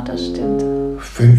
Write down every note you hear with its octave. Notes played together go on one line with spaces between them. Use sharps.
F2
C#3